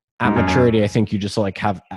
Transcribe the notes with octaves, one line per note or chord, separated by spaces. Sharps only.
G#2
F#2
F#2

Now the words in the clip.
at maturity i think you just like have